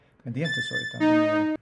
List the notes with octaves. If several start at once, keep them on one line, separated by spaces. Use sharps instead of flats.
A6
D#4